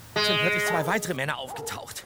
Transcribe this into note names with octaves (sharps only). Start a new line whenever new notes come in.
G#3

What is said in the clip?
sind plötzlich zwei weitere Männer aufgetaucht.